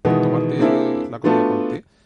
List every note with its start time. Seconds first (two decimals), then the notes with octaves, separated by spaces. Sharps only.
0.05 B2 D#3 E3 G#3 B3
0.59 A#3 C4 D4 E4 G#4
1.24 A3 B3 D4 F4 F#4